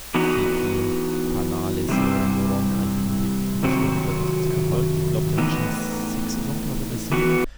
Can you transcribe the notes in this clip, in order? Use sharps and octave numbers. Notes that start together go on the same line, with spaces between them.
E3 B3 D#4 F#4
C3 E3 G3 C4
C3 D#3 F#3 C4 F#4
A2 E3 B3 D#4
E3 B3 F#4